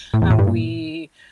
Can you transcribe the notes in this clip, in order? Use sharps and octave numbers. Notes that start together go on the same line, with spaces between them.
A2
E2
A2
G2
A#2